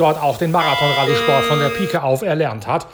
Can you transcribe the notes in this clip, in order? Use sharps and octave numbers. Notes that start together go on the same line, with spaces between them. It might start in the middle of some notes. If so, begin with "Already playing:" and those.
E5 F5 B5
A#3 A#4 D#6